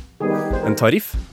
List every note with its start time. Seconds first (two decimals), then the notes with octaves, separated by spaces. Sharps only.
0.20 D#3 G3 B3 G#4
0.31 G4
0.53 C5
0.63 A#4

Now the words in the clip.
En tariff